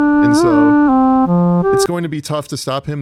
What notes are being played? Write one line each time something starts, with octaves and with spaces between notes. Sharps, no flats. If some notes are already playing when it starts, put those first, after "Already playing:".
Already playing: D4
F4
D4
C4
F3
G4